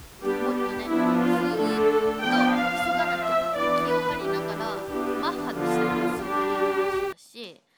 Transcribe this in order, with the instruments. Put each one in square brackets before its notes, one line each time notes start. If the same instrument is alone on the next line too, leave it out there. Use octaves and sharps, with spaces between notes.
[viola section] G3 B3 D4 G4
G4
F3 B3 D4 E4
F4
D3 A3 D4 A4
F3 B3 D4 G5
F5
F3 C4
E5
E3 B3 D4 D5
B4
E3 G3 D4 G4
G4
E3 B3 D4
D3 F3 B3 F4
G3 D4 G4